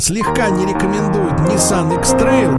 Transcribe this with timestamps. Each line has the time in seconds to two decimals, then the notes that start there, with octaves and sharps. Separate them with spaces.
0.21 C6
0.26 D#2 A#4 A#5
0.51 D#3
0.75 D#2
0.99 D#3
1.24 F2
1.45 F2 C5
1.59 D#5
1.72 F3 F4 F5
1.90 A#4 A#5
1.96 A#1
2.08 C4 C5
2.20 A#1
2.27 C4 C5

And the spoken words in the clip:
слегка не рекомендуют Nissan X-Trail,